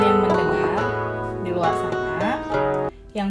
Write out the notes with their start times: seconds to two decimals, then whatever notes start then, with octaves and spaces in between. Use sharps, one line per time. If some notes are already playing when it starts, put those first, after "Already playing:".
Already playing: A2 G#3 B3 A4
0.30 E4
0.34 F#4
0.77 A2 G#3 B3 F#4
1.63 A2 G#3 B3 F#4
1.92 F#4
2.21 D#4
2.50 C#3 F#3 A3 C#4